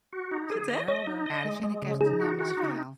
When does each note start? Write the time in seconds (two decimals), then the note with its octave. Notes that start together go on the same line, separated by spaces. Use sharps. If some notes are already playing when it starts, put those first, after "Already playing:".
0.13 F#4
0.31 D#4
0.50 G#4
0.69 D#5
0.88 C#5 D#5
1.07 D#4
1.26 D#5
1.45 G#3
1.63 G#3
1.82 C#3
2.01 D#4 G#4
2.20 F#4
2.39 F#4
2.57 D#4